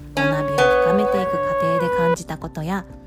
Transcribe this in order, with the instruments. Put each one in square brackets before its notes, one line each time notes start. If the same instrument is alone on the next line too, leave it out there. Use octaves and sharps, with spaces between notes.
[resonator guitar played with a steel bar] C#4 [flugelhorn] C#5
[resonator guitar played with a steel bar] B3
[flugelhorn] C#5
B4